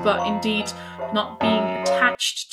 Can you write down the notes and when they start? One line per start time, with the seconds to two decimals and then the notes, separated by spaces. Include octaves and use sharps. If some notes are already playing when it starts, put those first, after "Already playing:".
Already playing: F2
0.15 C5 F5 A#5 C#6
0.57 B4 D#5 G#5
0.99 G4 C5 E5 A5
1.40 F#2 F4 A#4 D5
1.83 F#4 A4 C#5 F5 A#5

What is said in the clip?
but indeed, not being attached